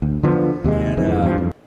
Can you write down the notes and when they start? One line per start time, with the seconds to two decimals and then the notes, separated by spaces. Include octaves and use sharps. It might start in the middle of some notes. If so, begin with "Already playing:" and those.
0.02 D2
0.23 D3 F3 B3
0.64 D#2 C3 G3 G#3
0.97 G1 F2 G#2 E3
1.22 E2 G2 A#2 F3
1.38 F2